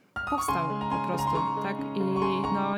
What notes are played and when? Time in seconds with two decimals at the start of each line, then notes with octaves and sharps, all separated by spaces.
0.16 F6
0.27 D#6
0.38 C#6
0.48 C#3 G#5 C6
0.70 G#3
0.81 A#5
0.91 C#4 G#5 C6
1.13 C#3
1.19 A#5
1.27 C6
1.35 C#3 A#5 C#6
1.57 G#3
1.79 C#4
2.00 C#3
2.16 C#6
2.22 C#3 G#5 C6
2.43 G#3 A#5 C#6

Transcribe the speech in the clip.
powstał po prostu, tak? I no